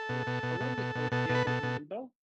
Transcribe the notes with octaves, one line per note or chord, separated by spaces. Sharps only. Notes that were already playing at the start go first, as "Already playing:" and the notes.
Already playing: A4
B2
B2
B2
B2
B2
B2
B2 A4
B2
B4
B2 A4
B2